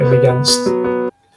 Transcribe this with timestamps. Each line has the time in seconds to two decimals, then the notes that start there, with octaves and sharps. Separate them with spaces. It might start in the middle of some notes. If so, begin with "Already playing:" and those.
Already playing: B3
0.11 B3
0.29 B3
0.48 B3
0.66 F#3
0.84 B3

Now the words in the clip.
him against